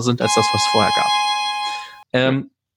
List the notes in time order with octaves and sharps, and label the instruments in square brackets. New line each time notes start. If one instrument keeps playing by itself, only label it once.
[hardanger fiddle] G#5 C6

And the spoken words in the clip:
sind als das, was es vorher gab. Ähm,